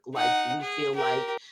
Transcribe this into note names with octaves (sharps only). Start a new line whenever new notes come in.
D#4 F#5
G#4
G4 A#4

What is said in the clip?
like we feel like